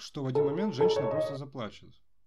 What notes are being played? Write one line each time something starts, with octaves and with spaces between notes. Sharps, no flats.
A4
A4
C#5
D#5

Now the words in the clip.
что в один момент женщина просто заплачет.